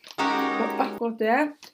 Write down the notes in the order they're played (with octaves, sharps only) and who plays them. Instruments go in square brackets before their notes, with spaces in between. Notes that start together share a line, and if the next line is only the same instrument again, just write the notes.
[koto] G#3 C#4 D#4 F#4 G4 A#4